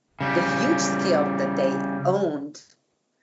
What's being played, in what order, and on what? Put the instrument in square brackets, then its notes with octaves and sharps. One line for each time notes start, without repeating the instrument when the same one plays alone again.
[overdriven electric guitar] C#3 G3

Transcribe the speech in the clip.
the huge skill that they owned,